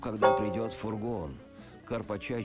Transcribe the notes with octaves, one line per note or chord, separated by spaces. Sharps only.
G4 C5 C#5 G5 A#5 D#6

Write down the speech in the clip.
когда придет фургон. Карпачай